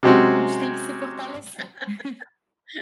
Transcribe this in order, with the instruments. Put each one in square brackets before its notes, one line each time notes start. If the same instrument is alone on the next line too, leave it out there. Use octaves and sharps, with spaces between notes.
[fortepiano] C3 F#3 G#3 C4 C#4 F#4